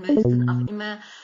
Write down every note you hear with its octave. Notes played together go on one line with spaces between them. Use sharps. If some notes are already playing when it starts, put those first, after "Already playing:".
D4
A3
B2